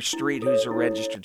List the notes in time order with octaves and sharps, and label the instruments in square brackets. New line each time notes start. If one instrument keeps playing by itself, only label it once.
[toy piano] E4
A4 C#5
E4